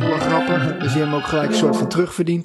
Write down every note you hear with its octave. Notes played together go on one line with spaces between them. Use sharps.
E3 D4 D#5 A5 B5
C4 F5 G5 A5
F3 F#3
F#5 G#5 D#6 F6
F3 G#3 A3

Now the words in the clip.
ook wel grappig. Dus die hebben ook gelijk een soort van terugverdiend